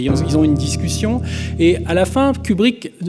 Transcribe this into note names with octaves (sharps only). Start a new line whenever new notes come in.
E2 G2 A#2 D#3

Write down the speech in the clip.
Ils ont une discussion et à la fin, Kubrick